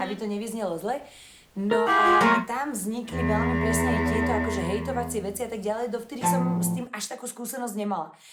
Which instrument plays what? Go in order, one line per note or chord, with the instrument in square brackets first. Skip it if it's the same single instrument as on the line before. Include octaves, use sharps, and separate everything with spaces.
[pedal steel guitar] A#4
[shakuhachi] E4 [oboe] G4 [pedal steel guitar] G#4 F5 F#5
[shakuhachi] F4
[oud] F#3 A3 A#3 [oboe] A#4 [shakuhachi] C6
[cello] E2 E3
[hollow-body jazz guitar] A2 F3 A5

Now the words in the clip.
aby to nevyznelo zle. No a, a tam vznikli veľmi presne aj tieto akože hejtovacie veci a tak ďalej, dovtedy som s tým až takú skúsenosť nemala.